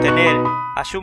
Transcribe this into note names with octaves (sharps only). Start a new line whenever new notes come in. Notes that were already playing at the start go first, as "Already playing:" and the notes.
Already playing: B2 B3 D#4
C#6 F#6
B5 D#6
B5 D#6